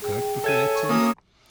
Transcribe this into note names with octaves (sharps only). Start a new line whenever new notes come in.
G#4 G5
A4 C#5 E5 G#5 G#6 D#7
C#6
A#3 C#4 F#4 A#4 D#6